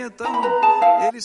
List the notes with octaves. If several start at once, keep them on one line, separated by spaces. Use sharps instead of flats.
E4 A#5
B5
B4 A#5
G#4 A5
E4 F5